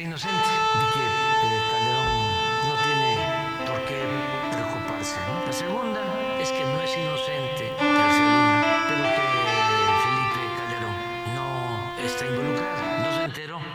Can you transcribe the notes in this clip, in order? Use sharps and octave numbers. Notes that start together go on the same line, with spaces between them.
A4
A4
E4
C4
D4
E4
D4
C4
D4
E4
G4
A4
G4
F4
B3
D4
E4